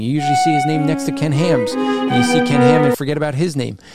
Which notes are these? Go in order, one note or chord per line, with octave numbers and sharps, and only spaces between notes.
F#5
C#4
D#4 B4
C4 G#4
B3 G5
B3 A#4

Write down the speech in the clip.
You usually see his name next to Ken Ham's, and you see Ken Ham and forget about his name.